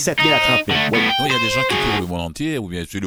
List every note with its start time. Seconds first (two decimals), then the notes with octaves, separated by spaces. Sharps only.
0.19 D#4
0.71 D3 A3
0.95 A2 B3
1.09 G5
1.31 C5
1.70 F#4 G#4